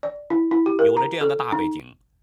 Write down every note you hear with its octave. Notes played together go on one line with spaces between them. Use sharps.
D5
E4
E4
G4
A#4
A#5
A4
D#4